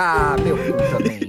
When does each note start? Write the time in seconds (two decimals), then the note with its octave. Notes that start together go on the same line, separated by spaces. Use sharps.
0.13 G#4
0.18 D#3 G4
0.37 F3
0.58 C5
0.71 C#5
0.79 D#3
0.85 C5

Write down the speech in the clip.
Ah, meu cu também.